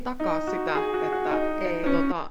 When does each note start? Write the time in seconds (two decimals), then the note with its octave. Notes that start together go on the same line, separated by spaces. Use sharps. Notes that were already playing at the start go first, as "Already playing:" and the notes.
0.20 D#4
0.47 F#4
0.75 G#4
0.94 F#4
1.12 F#4
1.31 D#4
1.86 C#4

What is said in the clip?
takaa sitä, että, ei. että tota,